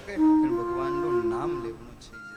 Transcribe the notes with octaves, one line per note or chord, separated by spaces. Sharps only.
D#4
F4